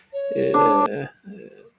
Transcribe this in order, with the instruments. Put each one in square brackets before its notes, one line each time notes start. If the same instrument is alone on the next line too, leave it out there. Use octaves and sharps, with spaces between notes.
[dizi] C#5
[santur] D4